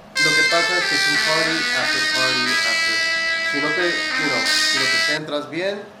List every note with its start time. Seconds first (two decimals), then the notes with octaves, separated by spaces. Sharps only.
0.16 C5
0.49 A4
0.82 G4
1.16 A3
1.48 B3
1.81 D#4
2.14 D#4
2.47 E4
3.79 D#4
4.11 C4
4.45 D#4
4.77 E4